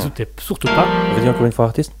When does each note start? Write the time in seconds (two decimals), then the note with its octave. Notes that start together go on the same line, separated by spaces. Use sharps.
0.66 F3 G3 A3 A#3 F5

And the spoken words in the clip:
surtout- surtout pas. Redis encore une fois artiste?